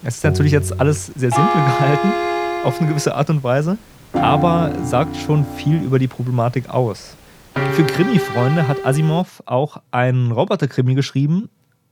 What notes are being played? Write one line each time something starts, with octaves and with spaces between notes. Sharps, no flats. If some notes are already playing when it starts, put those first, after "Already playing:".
F#2
F4 G#4 G#5 D6
F2 D3 F5 G5
C#3 G4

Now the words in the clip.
Es ist natürlich jetzt alles sehr simpel gehalten, auf eine gewisse Art und Weise, aber sagt schon viel über die Problematik aus für Krimi-Freunde hat Asimov auch einen Roboter-Krimi geschrieben.